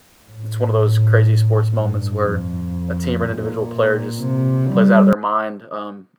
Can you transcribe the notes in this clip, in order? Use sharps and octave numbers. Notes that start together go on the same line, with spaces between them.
A2
G2
F2
A#2
C3
G3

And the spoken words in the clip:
It's one of those crazy sports moments where a team or an individual player just plays out of their mind um,